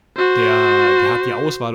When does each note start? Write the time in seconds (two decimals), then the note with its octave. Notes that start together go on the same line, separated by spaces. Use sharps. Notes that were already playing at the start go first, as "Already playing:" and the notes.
0.17 F#4 C5